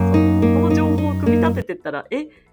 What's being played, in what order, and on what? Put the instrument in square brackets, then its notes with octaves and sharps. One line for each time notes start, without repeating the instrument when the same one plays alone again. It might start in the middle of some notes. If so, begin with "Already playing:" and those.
Already playing: [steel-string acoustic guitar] F#2 [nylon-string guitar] A#3
[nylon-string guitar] D#4
A#3
D#4
D#4
A#3